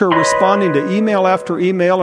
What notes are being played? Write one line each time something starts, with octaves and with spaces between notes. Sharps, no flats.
B4 C#5 D#5 B5 C6